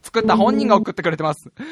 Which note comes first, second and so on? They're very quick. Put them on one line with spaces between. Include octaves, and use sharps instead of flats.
A4 A3 G#3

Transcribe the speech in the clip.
作った本人が送ってくれてます。